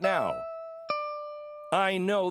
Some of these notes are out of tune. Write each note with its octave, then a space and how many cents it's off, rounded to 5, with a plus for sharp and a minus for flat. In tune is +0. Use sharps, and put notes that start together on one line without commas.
E5 -10
D5 +20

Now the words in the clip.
now, I know